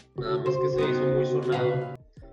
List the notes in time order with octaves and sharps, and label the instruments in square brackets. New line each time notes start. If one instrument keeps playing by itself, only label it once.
[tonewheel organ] C#3 F#4
[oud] C5
B3 C4 D#4
A#2 B4 F5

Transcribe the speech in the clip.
nada más que se hizo muy sonado